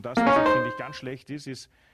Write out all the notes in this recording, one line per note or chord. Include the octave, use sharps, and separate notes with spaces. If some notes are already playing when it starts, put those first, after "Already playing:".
A#3
C#4
D#4
C5